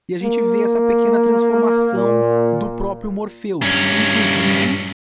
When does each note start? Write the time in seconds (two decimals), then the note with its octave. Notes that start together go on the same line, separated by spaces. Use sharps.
0.23 A#3
1.94 A#2
3.62 G2 C#4